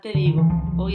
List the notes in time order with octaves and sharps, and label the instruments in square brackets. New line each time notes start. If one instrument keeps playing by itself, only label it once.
[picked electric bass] D3
D#3
E3
C2 F3
C2